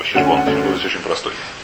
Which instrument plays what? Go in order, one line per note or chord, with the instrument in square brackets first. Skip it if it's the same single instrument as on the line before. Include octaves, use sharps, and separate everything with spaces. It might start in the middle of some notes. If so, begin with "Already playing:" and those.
[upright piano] D2 D3 A3 C#4 F#5
G#5
F#5
D2 D3 A3 C#4